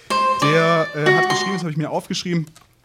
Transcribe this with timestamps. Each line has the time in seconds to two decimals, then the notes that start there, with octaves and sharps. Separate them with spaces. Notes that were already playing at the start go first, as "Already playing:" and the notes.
0.10 C5
0.42 D5
1.06 F#4
1.30 C6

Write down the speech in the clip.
Der äh, hat geschrieben, das habe ich mir aufgeschrieben,